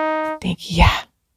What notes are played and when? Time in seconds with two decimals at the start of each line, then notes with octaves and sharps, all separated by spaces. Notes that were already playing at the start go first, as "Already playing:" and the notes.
Already playing: D#4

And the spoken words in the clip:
Denk ja,